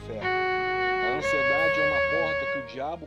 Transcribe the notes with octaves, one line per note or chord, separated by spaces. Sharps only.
F#4
C#5